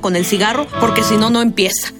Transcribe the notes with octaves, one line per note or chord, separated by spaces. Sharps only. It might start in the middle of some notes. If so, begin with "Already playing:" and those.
A3 B3
G2 D#3 E4 C#5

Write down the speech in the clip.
con el cigarro porque si no, no empieza.